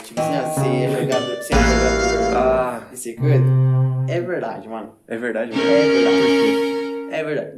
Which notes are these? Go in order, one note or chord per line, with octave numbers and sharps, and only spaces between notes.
D#3 E3
C#3
D5
A1 E3 G3 A#3 F#4 B4 F5
C3
C#4 A#4